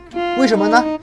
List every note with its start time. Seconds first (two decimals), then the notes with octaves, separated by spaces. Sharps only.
0.14 F4
0.55 D#4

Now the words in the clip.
为什么呢？